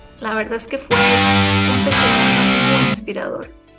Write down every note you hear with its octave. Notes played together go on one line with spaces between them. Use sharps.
G2
C2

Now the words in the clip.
La verdad es que fue un testimonio muy inspirador.